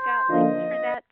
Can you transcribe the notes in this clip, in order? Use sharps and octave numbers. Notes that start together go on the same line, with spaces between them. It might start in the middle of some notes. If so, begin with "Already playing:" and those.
Already playing: C5
D3 F3 A#3 D4 F4 D#5